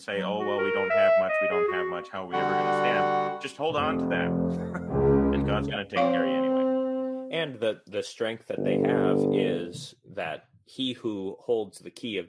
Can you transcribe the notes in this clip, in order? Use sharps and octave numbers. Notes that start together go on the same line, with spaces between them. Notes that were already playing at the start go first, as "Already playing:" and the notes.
F#3
F#4
A#4
E5
D#5
G#4
F#4
D3 G3 F#4 F#5
F1
C#2
F3 C4 F5 C#6
G1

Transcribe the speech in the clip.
say, oh well, we don't have much, we don't have much. How are we ever going to stand? Just hold on to that, and God's yeah. going to take care of you anyway. And the the strength that they have is that he who holds the key of